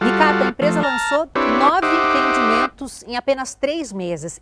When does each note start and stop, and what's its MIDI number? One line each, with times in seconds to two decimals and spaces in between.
0.01 0.49 55
0.01 0.49 65
0.01 0.49 66
0.01 0.49 69
0.62 0.82 53
0.62 0.82 57
0.83 1.16 81
0.83 1.16 82
0.83 1.16 89
1.35 1.69 60
1.35 1.69 62
1.35 1.69 64
1.35 1.69 67
1.35 1.69 71
1.35 1.69 73
1.82 2.65 63
1.82 2.65 67
1.82 2.65 72
1.82 2.65 76
1.82 2.65 78
1.82 2.65 86